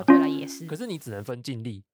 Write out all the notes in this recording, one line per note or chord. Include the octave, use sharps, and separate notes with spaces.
C#4 F4